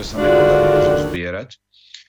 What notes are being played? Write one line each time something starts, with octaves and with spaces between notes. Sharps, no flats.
D3 D#3 G#3 D4 F4 F#4